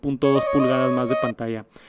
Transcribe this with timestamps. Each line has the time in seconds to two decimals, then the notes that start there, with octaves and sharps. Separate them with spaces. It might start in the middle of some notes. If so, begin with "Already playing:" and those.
0.24 C#5
0.36 D#5
0.47 C#5
0.60 D#5
0.71 C#5
1.10 D#5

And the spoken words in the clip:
.2 pulgadas más de pantalla.